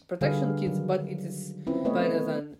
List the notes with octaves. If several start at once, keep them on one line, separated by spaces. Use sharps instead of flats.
D3 G3 F#4 G#4 B4 F5
D#3 F#3
C4 C#4 E4 F4 B4
A3 B3 B4 C#5 D#5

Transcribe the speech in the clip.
protection kits but it is better than